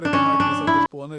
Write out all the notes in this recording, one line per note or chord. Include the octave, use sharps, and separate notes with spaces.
D4
C#4
D4
E4